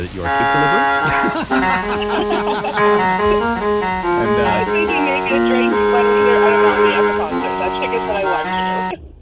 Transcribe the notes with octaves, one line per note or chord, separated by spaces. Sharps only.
C#3
D#3
C#3
C3
F#3
F#3
G#3
G#3
F#3
G#3
A#3
F#3
G#3
F#3
F3
G#3
F#3
G#2
F#2
A#2
G#2
F2
F#2
D#3
F#3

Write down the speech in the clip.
your cake delivery. And I uh, was thinking maybe a drink when we hear Edamame at the concert. That's tickets that I won to.